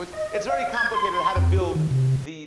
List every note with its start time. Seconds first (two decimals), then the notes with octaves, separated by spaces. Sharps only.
0.13 D#5
0.49 F5
0.74 G#6
0.94 C6
1.13 C6
1.36 F2
1.61 F#4
1.75 D#3
1.91 C3